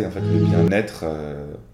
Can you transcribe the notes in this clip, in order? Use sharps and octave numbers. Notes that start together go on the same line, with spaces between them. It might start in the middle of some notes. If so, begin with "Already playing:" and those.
G#2 E3 G#4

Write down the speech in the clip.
Et en fait, le bien-être, euh,